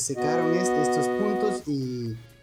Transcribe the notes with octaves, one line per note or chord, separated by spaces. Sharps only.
B3 F#4 D#5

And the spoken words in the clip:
secaron estos puntos y,